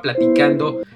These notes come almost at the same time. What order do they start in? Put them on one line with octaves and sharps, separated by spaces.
C5 E4 B3